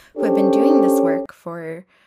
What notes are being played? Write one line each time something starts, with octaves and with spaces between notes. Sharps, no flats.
C#4 D4 G4 A4 C5 C#5